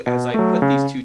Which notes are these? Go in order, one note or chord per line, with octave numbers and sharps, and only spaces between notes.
B2
F#3 A3
C#3